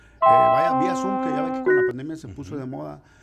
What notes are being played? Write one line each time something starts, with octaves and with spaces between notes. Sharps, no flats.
E5 G5 C6
C4
F#4 F#6 A#6